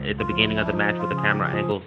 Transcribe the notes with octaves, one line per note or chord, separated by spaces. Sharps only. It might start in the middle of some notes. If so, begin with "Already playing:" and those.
Already playing: C#2
F4
F3
D#4
E4
C#4
D4
F3 D#4
F4
C#3 G#4
G4
G4
F3 G#4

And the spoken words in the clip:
at the beginning of the match with the camera angles,